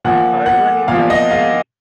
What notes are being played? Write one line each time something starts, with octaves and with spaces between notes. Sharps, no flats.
A#2 F3 F#5
F#5
A#2 F3 F5
D#5
F5